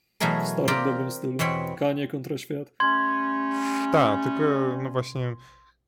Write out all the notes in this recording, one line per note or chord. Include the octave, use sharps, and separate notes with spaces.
B2 E3 F#3 A3 G#4 A#4
C4 F4 G4 A#4 D5
E2 B2 C4 C#5 B5
G3 A3 C#4 C6 G#6